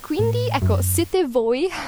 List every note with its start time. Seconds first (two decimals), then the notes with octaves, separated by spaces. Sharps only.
0.19 A2
0.62 F#2